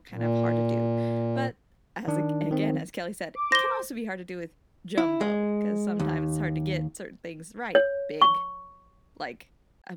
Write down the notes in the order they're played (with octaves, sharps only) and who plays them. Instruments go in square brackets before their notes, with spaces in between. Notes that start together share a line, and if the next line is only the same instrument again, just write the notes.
[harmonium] A#2
[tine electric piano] D#3 D4
D#3 C4
[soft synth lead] D6
[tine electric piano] C5 [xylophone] A#6 G7
[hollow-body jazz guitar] E4
G#3
D#2
[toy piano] C#5
C#6